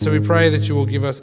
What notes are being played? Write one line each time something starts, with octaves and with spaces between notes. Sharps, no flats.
G#2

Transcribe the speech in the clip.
so we pray that you will give us